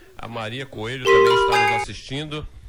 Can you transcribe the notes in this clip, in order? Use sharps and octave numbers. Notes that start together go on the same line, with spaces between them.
G4 A#4 C6 B6 D#7
B5 F6
G#5 D#6 G6 G#6 C7 F7
C#7